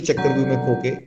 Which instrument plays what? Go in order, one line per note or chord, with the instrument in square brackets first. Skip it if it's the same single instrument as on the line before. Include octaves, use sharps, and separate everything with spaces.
[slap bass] B2 G3 C#4 [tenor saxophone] D3 [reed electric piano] F#3 [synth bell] F#5 A#5 G6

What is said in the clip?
चक्कर में खोके